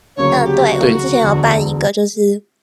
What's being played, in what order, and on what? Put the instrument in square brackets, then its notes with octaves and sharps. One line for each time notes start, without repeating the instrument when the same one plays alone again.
[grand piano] D2 C#3 F#3 A#3 C#4 [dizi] C#5
[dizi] G4
F#4
[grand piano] E1 D2 D3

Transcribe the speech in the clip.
嗯，对，我们之前有办一个就是